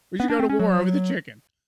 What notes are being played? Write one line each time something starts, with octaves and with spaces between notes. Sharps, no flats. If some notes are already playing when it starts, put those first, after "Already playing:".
B3
D4
C4
C#4
F#3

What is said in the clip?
We should go to war over the chicken.